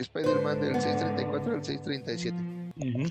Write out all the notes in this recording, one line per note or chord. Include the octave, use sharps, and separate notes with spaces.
G#2 D3 B4 C5
B3
F3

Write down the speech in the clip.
Spider-Man del 634 al 637. Ujú.